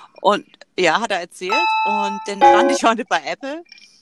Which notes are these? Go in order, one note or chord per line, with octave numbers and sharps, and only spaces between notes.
A5 E6
F4 C#5 G5 G#5